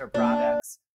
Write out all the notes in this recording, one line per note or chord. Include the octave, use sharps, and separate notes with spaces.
A#3 D4